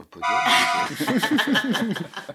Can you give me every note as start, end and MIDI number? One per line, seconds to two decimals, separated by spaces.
0.23 0.84 77
0.23 0.84 78
0.23 0.84 83
0.23 0.84 86
0.23 0.84 87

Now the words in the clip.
le podium.